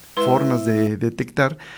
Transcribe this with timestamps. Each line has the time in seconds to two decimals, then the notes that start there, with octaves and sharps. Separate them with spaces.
0.17 G#3 E4 B4 E5 C6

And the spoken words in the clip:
formas de detectar,